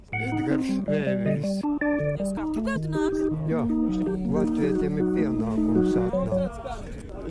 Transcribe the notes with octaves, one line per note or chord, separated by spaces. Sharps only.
A2 F#5
D#4
C4
G3
G3
G3
D3 D#5
G3
D4
D4 D5
D3
G3
D#4
A3
D#3
D#4 G4
D#4
D#3
A#3
D#4
F#3
F#3 G4
A#3
G4
D#4
F#3 G4
F#4
F#3
D#4 F#4
A3
A3
D#4
F#3 F#4
F#3
F#3
F#3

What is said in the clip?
Edgars Vēveris. Jūs katru gadu nākat? Jā, Latvijiem ir pienākums atnākt.